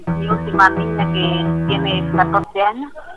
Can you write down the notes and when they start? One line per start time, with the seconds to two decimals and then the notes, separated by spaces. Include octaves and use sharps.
0.07 E2
0.31 E2
0.53 E3
0.77 E2
0.99 E2
1.22 E3
1.46 E2
1.68 C#3
1.91 E2
2.14 E3